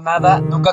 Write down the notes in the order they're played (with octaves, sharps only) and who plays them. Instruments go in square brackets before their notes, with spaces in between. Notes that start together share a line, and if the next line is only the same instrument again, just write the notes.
[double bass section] F2 C3 D#3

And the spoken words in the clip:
nada, nunca